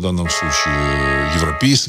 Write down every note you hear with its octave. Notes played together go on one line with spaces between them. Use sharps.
G#4 A4 C#5 D#5 E5 G#5